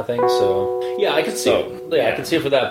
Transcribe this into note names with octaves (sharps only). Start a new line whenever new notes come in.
F#4 B4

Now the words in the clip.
of thing. So yeah, I could see So, it. Yeah, I yeah. could see it for that.